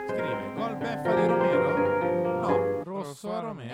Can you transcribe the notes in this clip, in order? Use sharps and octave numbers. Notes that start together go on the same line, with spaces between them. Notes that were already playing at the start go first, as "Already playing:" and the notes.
Already playing: C4 G#4
G#3 C5
A#4
C5
C4
D3
D3
F3 A#4
G4
G#4
A#3 G4
C5
G2 A#4
A#4
G2 G#4
A#4
F3
A#3
G2 G#4